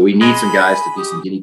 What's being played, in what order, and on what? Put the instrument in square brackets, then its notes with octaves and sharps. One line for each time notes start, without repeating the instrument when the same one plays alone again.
[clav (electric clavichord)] G#3 D#5 [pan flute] G#5 [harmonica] B5
[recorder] G4 [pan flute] D#6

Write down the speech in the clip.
we need some guys to be some guinea